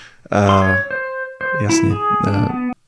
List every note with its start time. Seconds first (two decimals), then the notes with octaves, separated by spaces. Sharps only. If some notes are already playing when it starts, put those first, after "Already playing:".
0.49 C6
0.62 C#5
0.91 C5
1.41 C5
1.69 E4
1.90 G#4
2.27 D4
2.49 B3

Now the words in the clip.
Uh, jasně, uh,